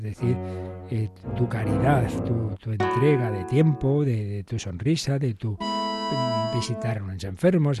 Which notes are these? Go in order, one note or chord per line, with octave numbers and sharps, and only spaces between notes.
F#2 F#3
B1 G#2 A#3
C2 G#2 D3 E3 A#3 C4
A1 F#2
A2 F#3 F#4
G#3 A3 B3 E4 B5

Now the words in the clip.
decir, eh, tu caridad, tu, tu, entrega de tiempo, de, tu sonrisa, de tu mm, visitar a unos enfermos,